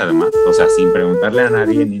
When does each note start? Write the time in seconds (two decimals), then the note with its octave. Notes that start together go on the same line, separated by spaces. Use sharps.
0.09 E4
0.21 A4
0.32 A4
1.14 B4
1.33 B4
1.48 A4
1.57 G#4
1.65 E4
1.74 D4